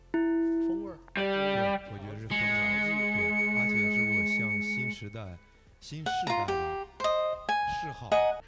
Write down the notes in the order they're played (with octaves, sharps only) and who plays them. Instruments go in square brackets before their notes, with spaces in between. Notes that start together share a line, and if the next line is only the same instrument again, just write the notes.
[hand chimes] E4
[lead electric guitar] G3
[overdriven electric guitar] G#3 [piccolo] C#7
[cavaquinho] F#5
F4 A#5
G4
C5 D#5
G#5
D#5 F#5 G#5 A#5